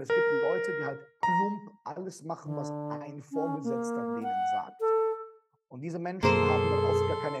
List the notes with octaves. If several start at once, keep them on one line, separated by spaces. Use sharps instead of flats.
A#4
A#5
D3
C#4
A#3
F#5
A4
F#2 B2 F#3 A#3 G#4 A4 C5 C6